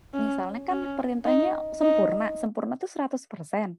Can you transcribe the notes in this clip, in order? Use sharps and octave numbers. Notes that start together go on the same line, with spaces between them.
C#4
C#4
D#4
D#4